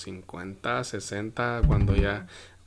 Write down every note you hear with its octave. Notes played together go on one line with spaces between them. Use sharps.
D3
A2
G#2
F#2
F#3